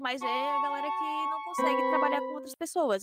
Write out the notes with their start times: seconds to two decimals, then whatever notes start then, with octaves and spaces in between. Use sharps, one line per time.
0.21 F#4 A5 C#6
1.58 C4 B4 B5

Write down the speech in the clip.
mais vê é a galera que não consegue trabalhar com outras pessoas.